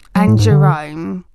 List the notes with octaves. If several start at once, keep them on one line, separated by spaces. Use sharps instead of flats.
F#3
A2
G#2
D3